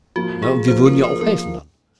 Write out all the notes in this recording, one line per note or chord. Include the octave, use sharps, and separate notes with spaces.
F3 A#3 F4 F#4
G#4
F3 A#3 F4 C5
A#4
A#4
F3 A#3 F4 A#4